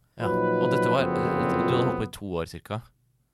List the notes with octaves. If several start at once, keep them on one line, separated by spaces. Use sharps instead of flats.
A#2 F3 F#3 D#4 B4
F#1 F2 F3 F#3 B3 C4